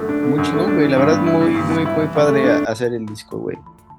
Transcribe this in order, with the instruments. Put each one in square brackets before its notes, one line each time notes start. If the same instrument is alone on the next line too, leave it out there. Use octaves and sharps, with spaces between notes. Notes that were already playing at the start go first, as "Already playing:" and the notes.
Already playing: [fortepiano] F#2 D3 A3
D4
D3
F#2
A3
D4
E3
G2
B3
E4
E3
G2
B3
E4
E3
C#3
A3
D4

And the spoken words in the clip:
muy chingón, güey. La verdad, muy, muy, muy padre hacer el disco, güey.